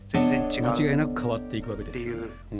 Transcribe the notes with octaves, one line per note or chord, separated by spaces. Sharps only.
B3 D4 A4 C#5 D#5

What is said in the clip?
全然違う、間違いなく変わっていくわけですよ、ね。ってう。